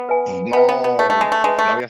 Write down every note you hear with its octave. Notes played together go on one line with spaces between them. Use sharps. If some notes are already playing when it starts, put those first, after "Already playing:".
Already playing: B3
B4 E5 G#5
B3 B4 E5 G#5
B3
B3
A3 G#4 B4 E5
A3
G#3
A3
G#3 G#4 B4 E5
A3